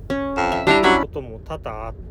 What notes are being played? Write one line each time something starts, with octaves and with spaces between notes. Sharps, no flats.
C#4
F2
E5
G3 D4 E4 A#5
F#3 C#4 D4 B5